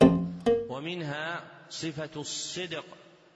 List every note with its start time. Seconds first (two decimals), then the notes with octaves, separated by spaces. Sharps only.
0.01 A1 F2 A3 C4
0.47 A#3